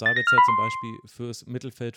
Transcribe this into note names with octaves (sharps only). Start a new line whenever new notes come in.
A6
A#6
F6
B5
C6